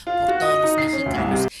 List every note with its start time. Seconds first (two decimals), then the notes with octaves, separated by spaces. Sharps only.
0.07 F4
0.28 F#4
0.42 D#5
0.64 D#4
0.78 C7
0.93 C#4
1.06 D2
1.18 C2
1.31 C3